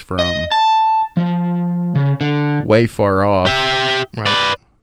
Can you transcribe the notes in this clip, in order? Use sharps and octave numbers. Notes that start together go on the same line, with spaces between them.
D#5
A5
F3
C#3
D3
G4 E5
B4 D5